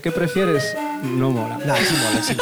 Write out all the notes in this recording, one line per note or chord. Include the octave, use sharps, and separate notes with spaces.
B4
G#4
D#5
D4
F4
D4
C#5
F#4
D#4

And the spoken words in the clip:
qué prefieres no mola. Nah, sí mola, sí,